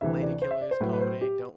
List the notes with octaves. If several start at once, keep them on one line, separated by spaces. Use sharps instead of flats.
D2 C3 E3 E5
D5
C5
E5
D5
C5
A2 F#3 B4
B4
C5
G4